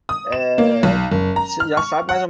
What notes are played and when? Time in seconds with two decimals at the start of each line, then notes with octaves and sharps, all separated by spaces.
0.09 D#6
0.32 E7
0.58 A#3
0.83 B1
1.12 F#1
1.36 A#5
1.60 F6
1.77 C#6
2.09 F#5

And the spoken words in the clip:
É, já sabe mais ou